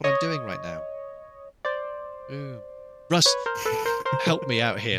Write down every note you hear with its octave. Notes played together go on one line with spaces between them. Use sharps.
C#5 D#5
C5 D5
B4 C#5
A#4 C5
A4 B4
A#4 C5
A#4 C5